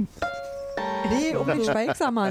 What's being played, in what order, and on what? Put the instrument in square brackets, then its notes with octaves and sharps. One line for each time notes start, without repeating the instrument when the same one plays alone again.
[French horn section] C#5 [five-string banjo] F5
[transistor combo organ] G3 A3 A#4 [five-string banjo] A5
[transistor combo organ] C#3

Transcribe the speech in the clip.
Nee, auch nicht schweigsamer.